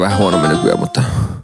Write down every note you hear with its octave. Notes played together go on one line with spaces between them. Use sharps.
C4
C#4
E4
G4
F4